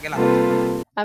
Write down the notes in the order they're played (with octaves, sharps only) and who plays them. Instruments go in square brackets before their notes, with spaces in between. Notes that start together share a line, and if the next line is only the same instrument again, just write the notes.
[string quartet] C3 G3 A#3 F4 A4 B4